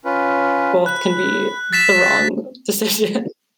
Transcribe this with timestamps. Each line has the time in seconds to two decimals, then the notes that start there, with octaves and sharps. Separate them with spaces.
0.05 C#4 F4 B4
0.86 B5 F#6
1.73 E6 A6 B6 E7